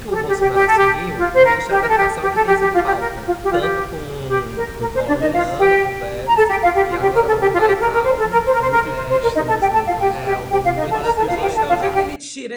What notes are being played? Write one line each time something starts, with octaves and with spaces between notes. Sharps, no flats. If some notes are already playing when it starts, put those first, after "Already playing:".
G4
A4
G4
G4
G4
A4
G4
F4
C5
A#4
G4
A#4
A4
G4
G4
A4
G4
G4
F4
G4
A#4
F4
G4
F4
G4
G4
A#4
A#4
C5
D4 D5
D#4 D#5
F4 F5
G4 G5
A#5
A4 A5
G4 G5
F4 F5
G4
F4
G4
A#4
A4
G4
F4
A4
G4
A#4
A#4
C5
A4
A#4
C5
A#4
C5
A#4
C5
C5
A#4
D#4 D#5
A4 A5
G4 G5
A4 A5
F4 F5
G4 G5
G4 G5
G4 G5
F4 F5
D#4 D#5
A4 A5
A#4 A#5
A4 A5
F4 F5
G4 G5
A4 A5
F4 F5
G4 G5
G4 G5